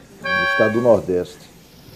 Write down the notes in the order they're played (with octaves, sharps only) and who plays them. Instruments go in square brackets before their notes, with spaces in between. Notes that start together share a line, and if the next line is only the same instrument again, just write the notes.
[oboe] C#5 [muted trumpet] G5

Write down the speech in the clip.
do estado do Nordeste.